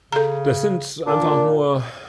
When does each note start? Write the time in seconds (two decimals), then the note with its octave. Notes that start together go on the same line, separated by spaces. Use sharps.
0.12 C#3 A4 A#5
1.07 A#2 D4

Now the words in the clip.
Das sind einfach nur